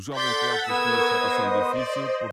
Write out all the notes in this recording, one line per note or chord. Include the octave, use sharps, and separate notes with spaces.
A4 D5 F#5 C6 G6 A6 B6
B3 A#4 C#6 D#6 E6 G#6
C5 D#5
D5